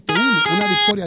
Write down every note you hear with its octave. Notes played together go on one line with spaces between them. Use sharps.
G#4
A#4
G#4
G#4